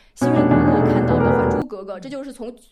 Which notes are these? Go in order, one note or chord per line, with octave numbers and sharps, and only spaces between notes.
B2 C#4
D#4
F1 D4
E2 D4
F1 D#4
G#4
B2 A4
F1
E2 B4
A#4
F1 B4
B2